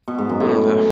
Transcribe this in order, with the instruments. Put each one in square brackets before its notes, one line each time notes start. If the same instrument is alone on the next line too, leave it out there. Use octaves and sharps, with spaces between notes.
[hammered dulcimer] B2
G#2
F#2
A2